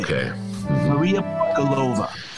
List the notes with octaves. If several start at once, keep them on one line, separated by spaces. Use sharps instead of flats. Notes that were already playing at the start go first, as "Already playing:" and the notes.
A2 G3
E2 C3 F#3 D4 D5
G2 E3 G3 E4 E5
B2